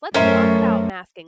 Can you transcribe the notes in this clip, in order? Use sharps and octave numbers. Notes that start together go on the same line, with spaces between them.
F#2 A2 C#4 A#4 C5 E5